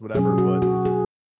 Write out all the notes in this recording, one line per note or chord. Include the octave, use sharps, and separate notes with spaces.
B2 F#3 C#4 G#4
F#4
F#4
G#4